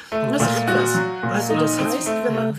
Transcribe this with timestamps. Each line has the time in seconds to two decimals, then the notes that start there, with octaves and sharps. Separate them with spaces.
0.12 A3
0.40 A#2
0.68 F#4
0.94 F#3
1.23 A#2
1.50 D#4
1.79 C4
2.06 A3
2.34 A3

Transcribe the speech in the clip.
Und Und das hat was. was Also das als- heißt, wenn man, ja.